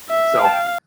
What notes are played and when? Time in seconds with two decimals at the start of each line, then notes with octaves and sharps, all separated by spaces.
0.10 E5
0.39 F5 G5 A5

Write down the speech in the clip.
So